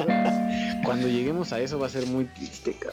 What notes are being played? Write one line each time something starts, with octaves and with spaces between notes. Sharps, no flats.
G3 A#3 D5 D#5 F5